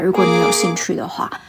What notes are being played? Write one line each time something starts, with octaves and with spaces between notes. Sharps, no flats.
A#3 G#4 D6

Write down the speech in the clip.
如果你有兴趣的话，